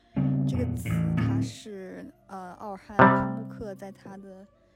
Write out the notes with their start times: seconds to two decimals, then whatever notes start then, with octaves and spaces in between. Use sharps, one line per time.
0.16 C#3 G3 B3 C4
0.53 D#1 F2 B3
0.85 A1 E2 A2
1.20 D1 A2 D3 C4
2.99 C3 G3